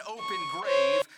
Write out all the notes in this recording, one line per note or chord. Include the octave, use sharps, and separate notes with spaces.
C#6
C5 C#5